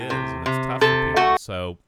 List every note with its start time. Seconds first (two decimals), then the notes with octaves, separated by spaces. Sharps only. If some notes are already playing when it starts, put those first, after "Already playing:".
Already playing: A2
0.10 C3
0.46 C3
0.81 C3 A4
1.16 A3 F#4